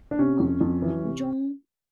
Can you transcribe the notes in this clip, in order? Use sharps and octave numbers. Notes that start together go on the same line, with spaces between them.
D4
C3 C#4
F2
F2
E3
C3